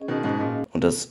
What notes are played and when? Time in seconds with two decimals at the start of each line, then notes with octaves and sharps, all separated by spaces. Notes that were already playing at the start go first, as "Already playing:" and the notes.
Already playing: C#4 G#4 D#5
0.08 B2 D#3
0.24 G#2 B2
0.40 A#2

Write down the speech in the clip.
Und das